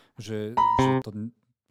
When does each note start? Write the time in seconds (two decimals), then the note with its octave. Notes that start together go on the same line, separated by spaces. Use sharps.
0.57 A#5 B5
0.79 C3